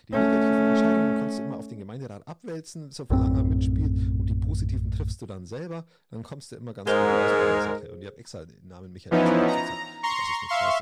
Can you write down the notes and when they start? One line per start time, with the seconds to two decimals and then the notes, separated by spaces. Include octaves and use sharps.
0.13 A3 C#4
3.10 A#1 F#2 A2 C4
6.87 G#2 G#3 D#4 G#4 A#4 C5 G7
9.11 E3 F3 B3 C#4 D#4 E4
9.48 A#5
10.03 A#5 C6 C#6
10.48 E5 F5 C6 C#6